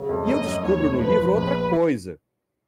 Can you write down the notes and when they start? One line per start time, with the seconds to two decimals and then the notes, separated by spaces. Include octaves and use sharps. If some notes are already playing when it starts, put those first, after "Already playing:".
Already playing: C#3 F#3
0.09 F2
0.27 F#2 D#5
0.45 F#2
0.63 D#2 C#5
0.81 F1
0.99 F3 B4
1.17 F3
1.35 A#1 B4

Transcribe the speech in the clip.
E eu descubro no livro outra coisa.